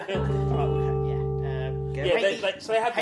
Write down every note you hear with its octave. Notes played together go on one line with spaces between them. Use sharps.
C#2 C#3 G3 A4
G4
A4
G4
G4